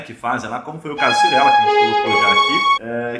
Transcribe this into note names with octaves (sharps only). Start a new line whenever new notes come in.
G#5
G#4
C#6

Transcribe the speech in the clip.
Que fazem lá, como foi o caso Cirela, que a gente colocou já aqui, é,